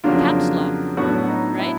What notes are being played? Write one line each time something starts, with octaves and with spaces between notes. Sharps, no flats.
F2 C#3 F#3 A#3 D4 F4
A2 F#3 B3 D4 F#4
D#4
E4